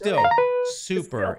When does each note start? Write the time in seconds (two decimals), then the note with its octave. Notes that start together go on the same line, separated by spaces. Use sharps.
0.18 A#5
0.24 F5
0.31 A#5
0.38 B4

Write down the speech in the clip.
but still right. super